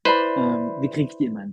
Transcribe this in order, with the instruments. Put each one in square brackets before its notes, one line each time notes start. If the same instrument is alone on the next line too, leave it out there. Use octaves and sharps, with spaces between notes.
[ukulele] E4 D5 B5 [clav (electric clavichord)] B4 C5